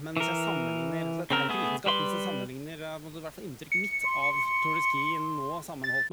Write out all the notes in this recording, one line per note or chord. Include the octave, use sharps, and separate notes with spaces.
E3 A#4
C#3 C4 A#4
A3 B3 G#4
G3 B4 C6
C#7
C6
A6